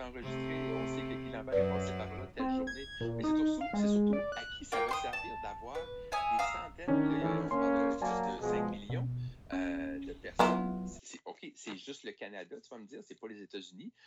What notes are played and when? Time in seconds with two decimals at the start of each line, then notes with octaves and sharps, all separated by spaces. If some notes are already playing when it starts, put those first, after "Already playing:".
0.23 C3 A3
1.52 F#2 F#3 B4 D5
2.39 C4
2.67 G#6
3.01 A#2
3.23 D#4
3.61 F5
3.74 G#3
4.13 D5
4.32 F#6
4.72 A#3 F4 G5
4.89 G5 C6 D#6
5.13 A5
5.75 B4
6.12 C#5 E5 G#5 D#6
6.39 F5 A#5 D#6 E6
6.88 D#3 C#4 D4
7.21 E3 A3
7.51 A#3 C#4 C6
8.01 F#3 A#3 D5 G#5 A5
8.41 B2 F3 G#3
8.90 B2
9.52 C#4
10.39 F#3 B3 E4 F4